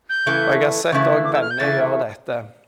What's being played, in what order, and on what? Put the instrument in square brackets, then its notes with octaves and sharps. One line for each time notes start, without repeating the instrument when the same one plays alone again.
[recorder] G6
[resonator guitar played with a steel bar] C#3 E3 A3 E4
C#3 E3 A3 E4
[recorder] D6
E6
F6
G6
[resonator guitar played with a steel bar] C#3 E3 A3 E4 [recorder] A6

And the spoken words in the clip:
Og jeg har sett òg venner gjøre dette.